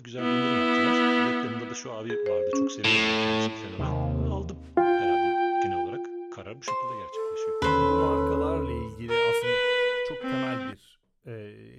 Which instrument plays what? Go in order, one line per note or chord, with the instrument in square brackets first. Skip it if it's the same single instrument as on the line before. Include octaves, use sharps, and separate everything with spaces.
[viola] B3 E4
[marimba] G#4
C5
C#4
[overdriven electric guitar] A2
[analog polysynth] D#2 C3
[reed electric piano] F4 [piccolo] G5
[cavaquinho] C5
[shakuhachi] A4
[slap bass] D#2 D3 D#3 [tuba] C#4 [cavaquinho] B4 C5 B5
[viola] A#4
B4
C4